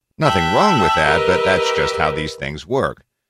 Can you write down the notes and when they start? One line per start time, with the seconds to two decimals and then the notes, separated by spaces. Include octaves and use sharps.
0.21 E5 G5 A5 F#6
1.03 G4 A#4 B4 D#5 E5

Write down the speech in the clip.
Nothing wrong with that, but that's just how these things work.